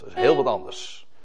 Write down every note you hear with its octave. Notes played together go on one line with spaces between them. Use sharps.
F#4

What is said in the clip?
Dat is heel wat anders.